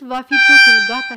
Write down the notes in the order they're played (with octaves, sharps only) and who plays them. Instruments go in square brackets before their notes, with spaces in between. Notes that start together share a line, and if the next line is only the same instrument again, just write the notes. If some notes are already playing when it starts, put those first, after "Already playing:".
[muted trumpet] G5